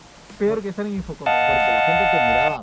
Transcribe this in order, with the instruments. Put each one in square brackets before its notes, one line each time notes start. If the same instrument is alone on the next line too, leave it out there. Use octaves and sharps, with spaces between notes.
[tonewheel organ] D#5 F5 F#5 A5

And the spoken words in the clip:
peor que estar en Infocoro. weón. porque la gente te miraba